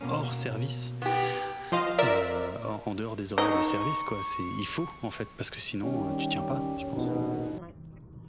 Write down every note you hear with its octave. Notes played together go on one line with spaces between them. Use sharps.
B2 A#3 C#4
B3 G4
F3 C5 D#5 F5
A#4 D5 E5
D#4 C#6
D#3 G3 C#4 G4
A#1 B2 D#4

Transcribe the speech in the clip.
hors service, en, dehors des horaires du service, quoi. C'est il faut en fait, parce que sinon tu tiens pas, je pense. Ouais.